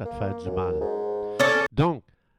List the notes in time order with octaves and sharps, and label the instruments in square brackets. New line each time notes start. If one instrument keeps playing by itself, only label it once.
[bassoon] A#3
F#2
G#2
[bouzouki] C#4 D4 A4